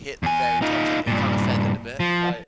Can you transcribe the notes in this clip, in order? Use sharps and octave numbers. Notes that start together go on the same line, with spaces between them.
E2 G#5
D#4 F4
G2 A#2
F3